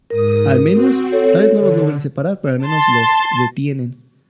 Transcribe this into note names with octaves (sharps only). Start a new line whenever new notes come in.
G#2 A#4 D#6
C4 F#4
A4 C#5
D3
A5 C6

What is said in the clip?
al menos, tal vez no los logran separar, pero al menos los detienen.